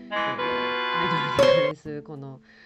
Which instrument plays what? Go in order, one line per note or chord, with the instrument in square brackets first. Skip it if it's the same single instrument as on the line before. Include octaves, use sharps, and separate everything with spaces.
[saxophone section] E3 G#3
B2 F4 B4
[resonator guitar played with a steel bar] C5 C#5